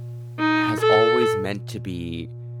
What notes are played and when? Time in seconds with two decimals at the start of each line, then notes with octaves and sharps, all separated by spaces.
0.39 D#4
0.80 A4